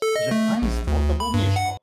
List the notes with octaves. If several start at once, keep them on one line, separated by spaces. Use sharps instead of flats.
A4
D#5
A3
A#1
D2
B5
G2
F#5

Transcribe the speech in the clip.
że państwo to był Mieszko.